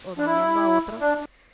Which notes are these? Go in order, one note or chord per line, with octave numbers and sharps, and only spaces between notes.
D4
E4
D4